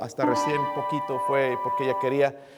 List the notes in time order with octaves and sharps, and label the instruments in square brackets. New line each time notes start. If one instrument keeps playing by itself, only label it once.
[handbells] D4 [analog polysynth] D5 G5 B5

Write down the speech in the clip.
hasta recién poquito fue porque ella quería